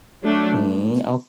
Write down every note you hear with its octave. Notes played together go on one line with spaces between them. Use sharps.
F#3 A3 D4